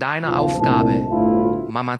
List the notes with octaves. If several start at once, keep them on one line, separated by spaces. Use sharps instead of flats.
B1 E2 C#3 F3
C2 G2 A#2 A3 D#4 A5
G1 D2 A2 A3 E4 F4